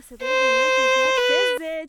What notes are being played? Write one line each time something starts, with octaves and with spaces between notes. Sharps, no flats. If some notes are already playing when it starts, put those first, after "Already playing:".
C5
B4